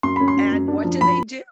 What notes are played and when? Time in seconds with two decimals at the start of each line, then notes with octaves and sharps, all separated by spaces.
0.03 F#2 C6
0.16 C#4 B5
0.28 C6
0.37 F#2
0.52 F#2
0.68 D4
0.84 F3
1.00 F3 B5